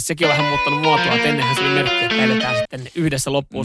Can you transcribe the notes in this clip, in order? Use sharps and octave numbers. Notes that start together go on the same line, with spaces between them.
D4
B4
A#4
F3
A#3
B4
F#3
F4
A3
D#5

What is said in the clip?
Sekin on vähän muuttanut muotoa, että ennenhän se oli merkki, että eletään sitten yhdessä loppuun